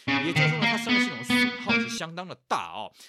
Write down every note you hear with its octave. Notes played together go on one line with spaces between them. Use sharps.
C#3
D#3
A#3
B3
B3
A#3